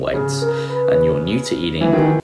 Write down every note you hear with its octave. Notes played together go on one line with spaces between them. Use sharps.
C#3 G#4
A#4
B4
E3
D#3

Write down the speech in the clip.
weights and you're new to eating,